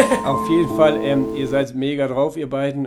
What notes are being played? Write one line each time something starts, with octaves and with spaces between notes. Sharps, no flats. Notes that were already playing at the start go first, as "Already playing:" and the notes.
Already playing: A2 A3 A#5 C6
A#5
A3 C6
A2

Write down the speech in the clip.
Auf jeden Fall, ähm, ihr seid mega drauf, ihr beiden.